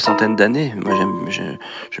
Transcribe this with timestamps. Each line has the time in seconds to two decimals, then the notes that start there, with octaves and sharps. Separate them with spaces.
0.05 D#4 A#4 B4 E5 A#5 B5
0.87 F4 D5 C6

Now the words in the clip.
centaines d'années. Moi, je, je,